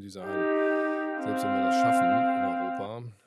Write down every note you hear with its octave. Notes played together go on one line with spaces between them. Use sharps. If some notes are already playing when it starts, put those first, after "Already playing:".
D#4 G4
C4 F5